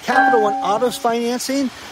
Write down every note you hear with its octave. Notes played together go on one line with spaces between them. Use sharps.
C#4 G5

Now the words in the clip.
Capital One autos financing,